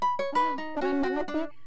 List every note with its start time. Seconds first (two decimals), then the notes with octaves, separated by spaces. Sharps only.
0.02 B5
0.19 C#5
0.35 B4
0.58 D#4
0.81 F#4
1.03 F#4
1.28 D4